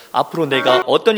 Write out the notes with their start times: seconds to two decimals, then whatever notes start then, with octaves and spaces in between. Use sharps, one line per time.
0.51 C#4 D#4
0.68 F#4 A#4 C6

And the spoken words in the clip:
앞으로 내가 어떤